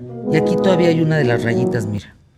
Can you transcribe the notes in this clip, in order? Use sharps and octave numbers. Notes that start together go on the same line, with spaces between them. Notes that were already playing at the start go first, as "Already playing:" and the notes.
Already playing: B2
A#3
B2 G#3 B3
D#4
B2
A#3
B2
D#4
A#1 F#3 A#3
G#2
A#1 F#3 A#3
E3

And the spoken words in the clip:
y aquí todavía hay una de las rayitas, mira.